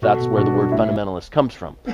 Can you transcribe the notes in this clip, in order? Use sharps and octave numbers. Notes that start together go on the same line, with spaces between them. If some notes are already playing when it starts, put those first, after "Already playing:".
B2 F#4 A4
B2
B2 D4 F#4
G3
A2 E4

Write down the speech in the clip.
That's where the word fundamentalist comes from.